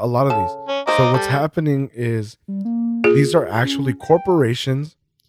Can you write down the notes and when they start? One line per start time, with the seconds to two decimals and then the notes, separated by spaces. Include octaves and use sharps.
0.30 C#3 A4 A5
0.68 C#4
0.87 G#4 C5 D#5 A#5 D6
1.14 G3 A4
2.48 G3
2.65 A#3
3.04 F4 G#4
3.64 C#4
4.01 G5